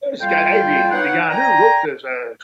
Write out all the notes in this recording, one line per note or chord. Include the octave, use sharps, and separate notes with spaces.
F2 G3 F4 F5 G5
B3 D#4 C#5 F#5
D5 G5 G#5 A#5